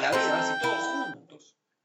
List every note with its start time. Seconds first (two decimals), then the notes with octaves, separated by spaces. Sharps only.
0.12 C4 D#4 A4 G5
0.64 E4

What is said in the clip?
la vida, a ver si todos juntos